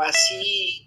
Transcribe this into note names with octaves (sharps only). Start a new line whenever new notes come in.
E5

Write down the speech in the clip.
así